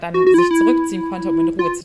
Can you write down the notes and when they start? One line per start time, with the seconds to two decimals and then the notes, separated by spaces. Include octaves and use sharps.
0.14 F#4
0.27 F#4
0.34 E4
0.39 F4
0.51 E4
1.59 F4